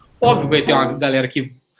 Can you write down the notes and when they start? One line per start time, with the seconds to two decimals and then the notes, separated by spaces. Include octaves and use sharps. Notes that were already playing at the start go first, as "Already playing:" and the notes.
0.23 A1 C#3
0.66 A#3 E4 F#4 B4 E5 F#5